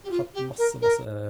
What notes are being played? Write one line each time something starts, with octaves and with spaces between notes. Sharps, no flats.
G4
F4
G4
A#4
A#4